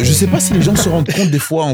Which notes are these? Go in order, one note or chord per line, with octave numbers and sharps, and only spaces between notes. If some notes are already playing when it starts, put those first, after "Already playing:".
F#2
F#3
G1
G1